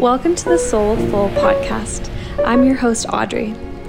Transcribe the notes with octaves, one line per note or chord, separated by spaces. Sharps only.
B4
B1 A#2 F3
D5
C#5
D5
C#5